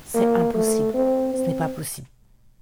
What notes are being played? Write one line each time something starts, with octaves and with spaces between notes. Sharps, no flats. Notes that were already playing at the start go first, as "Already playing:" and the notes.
A#3
A3
C4
C4